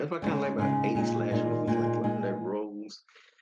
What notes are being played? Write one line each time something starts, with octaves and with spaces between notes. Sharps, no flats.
C#3 G#3 D#4
C#3 G#3 D#4
A#2 G#3 D#4
A#2 G#3 D#4
A#2 G#3 D#4
A#2 G#3 D#4